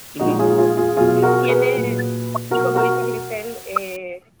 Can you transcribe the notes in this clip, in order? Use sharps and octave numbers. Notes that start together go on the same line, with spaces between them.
A#2 F3 G#3 D#4 F#4
F4 G#4
F4 G#4
F4 G#4
B2 F#3 F4 G#4
G#4
F#4 A#4
G#4 B4
A#2 F#3
B2 F#3 F#4 A#4
F#4 A#4